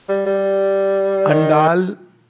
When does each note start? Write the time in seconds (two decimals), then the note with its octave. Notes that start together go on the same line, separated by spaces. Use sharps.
0.09 G3
0.26 G3
1.29 D#3